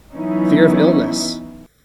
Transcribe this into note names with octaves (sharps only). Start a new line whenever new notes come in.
E3 F#3 B3 C#4 D#4 E4